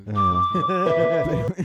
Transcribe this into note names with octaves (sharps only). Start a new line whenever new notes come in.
D6
B4 E5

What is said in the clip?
äh, Ja, ja.